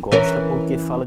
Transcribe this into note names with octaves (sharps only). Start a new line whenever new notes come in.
E3 C#4 A#4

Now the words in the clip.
gosta porque fala